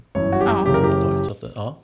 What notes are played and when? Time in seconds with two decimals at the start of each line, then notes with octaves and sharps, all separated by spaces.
0.15 G1 F#2 E3 C#5
0.32 F#4
0.41 G4
0.66 F#1 F#2 C#3 E3 G4
0.74 A#4
0.84 G4